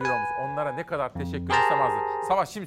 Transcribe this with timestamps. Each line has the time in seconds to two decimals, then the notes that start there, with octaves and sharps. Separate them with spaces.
0.01 B4 G#5
1.15 F2
1.50 G4 G#4 A#4 C5 A5 A#5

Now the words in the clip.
büromuz. Onlara ne kadar teşekkür etsem azdır. Savaş şimdi